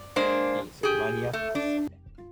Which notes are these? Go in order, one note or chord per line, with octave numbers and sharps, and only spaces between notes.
G#3 A#3 D4 C5
G4 G#4
A3
D4